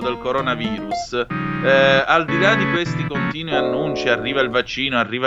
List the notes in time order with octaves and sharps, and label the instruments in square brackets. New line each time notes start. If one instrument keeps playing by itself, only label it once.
[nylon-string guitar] A#3
D#3
A3
D#4
F5
[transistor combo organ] C#3 F3 G3 D#4
C#3 A3 C#4 G#4 B4
B2 D3 E3
C#3 F3 F#3 A3 A#3 C#4
[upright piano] A3 D4 F#4 C5 D#5 F#5